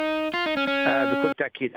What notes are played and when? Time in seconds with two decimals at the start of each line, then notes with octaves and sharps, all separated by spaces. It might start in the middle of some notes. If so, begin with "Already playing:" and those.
Already playing: D#4
0.34 F4
0.46 D#4
0.57 C#4
0.67 C#4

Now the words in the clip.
آه بكل تأكيد.